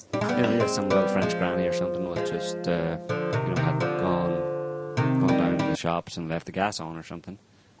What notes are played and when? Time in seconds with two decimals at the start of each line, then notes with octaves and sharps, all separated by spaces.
0.13 G3
0.21 G#3
0.29 G3 B3
0.60 G#3 C4
0.90 G3 B3
1.22 F3 G#3
2.16 F3 G#3
3.09 D3 F3
3.33 C3 D#3
3.56 C3 D#3
3.80 D3 F3
4.97 C3 D#3
5.28 D#3 G3
5.59 D#3 G3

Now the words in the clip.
you know, yeah, some little French granny or something was just uh, you know, had gone gone down to the shops and left the gas on or something.